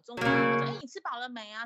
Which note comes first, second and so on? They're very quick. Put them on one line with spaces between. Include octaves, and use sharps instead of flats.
F#3 A#3 C#3